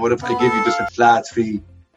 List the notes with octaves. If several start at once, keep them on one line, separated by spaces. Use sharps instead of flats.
B3
A4
F5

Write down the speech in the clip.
What if I give you just a flat fee?